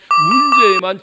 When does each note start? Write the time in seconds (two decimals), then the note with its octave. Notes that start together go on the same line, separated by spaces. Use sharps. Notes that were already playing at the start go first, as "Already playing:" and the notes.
0.11 D6
0.31 D6
0.52 D6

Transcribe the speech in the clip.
문제에만